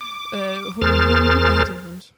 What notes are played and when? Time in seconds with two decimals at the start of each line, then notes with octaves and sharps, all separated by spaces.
0.01 D6
0.82 E2 G#4 A#4 C5 F6 A6